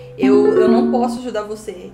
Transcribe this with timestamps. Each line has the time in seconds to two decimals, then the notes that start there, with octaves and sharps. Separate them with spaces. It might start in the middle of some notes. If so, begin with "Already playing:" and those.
0.23 C4
0.34 F4
0.45 A4
0.56 F#4
0.67 A#3